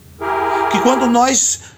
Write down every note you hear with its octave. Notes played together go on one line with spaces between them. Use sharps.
E4 G4 G#4 A#4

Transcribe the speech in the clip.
que quando nós